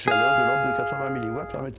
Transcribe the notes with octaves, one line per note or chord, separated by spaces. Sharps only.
G#4 F5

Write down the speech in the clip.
chaleur de l'ordre de 80 milliwatts par mètre